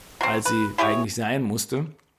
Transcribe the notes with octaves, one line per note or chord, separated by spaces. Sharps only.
F#3 C4
B4
E4 G4 G#4 C#5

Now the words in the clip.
als sie eigentlich sein musste.